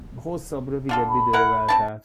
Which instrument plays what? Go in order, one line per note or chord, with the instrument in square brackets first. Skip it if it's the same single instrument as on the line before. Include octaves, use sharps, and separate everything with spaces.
[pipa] D3 F4 A4
[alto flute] B5
[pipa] E4 A#4 F#5
C4 E4 A5